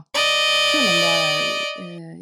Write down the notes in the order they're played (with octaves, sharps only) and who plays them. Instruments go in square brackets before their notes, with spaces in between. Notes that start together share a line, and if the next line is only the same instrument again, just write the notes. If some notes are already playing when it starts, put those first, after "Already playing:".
[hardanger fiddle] D5 D#5